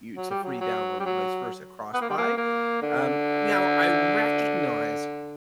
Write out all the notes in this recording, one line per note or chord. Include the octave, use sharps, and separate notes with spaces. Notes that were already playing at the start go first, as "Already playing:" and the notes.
F#3
G3
F#3
F#3
G3
F#3
B3
A#3
G3
A#3
A#3
D3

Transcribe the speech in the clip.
you, it's a free download and vice versa, cross buy. Um, now, I recognize